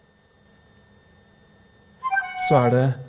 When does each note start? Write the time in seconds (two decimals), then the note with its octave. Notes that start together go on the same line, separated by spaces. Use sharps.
2.03 C6
2.10 G5
2.16 G6
2.22 F#5